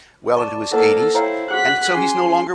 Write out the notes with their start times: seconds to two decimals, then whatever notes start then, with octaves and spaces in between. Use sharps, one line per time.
0.37 D5 A5 C#6
0.72 A#3 E4 A4 C5 F#5
1.15 E4 C5 C#5 F5 G5 A#5
1.51 F#4 G#4 F#5 F#6 B6
1.94 C#4 G#4 G#5 C6